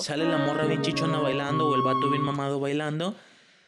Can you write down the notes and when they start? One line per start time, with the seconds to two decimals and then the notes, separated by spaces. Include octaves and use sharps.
0.20 C#4 D#4
0.62 C#3 G#3 A#3
0.93 C#3 D#4 C#5
1.49 C3 C#6